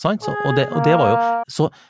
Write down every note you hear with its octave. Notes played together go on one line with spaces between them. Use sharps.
G#4
A#3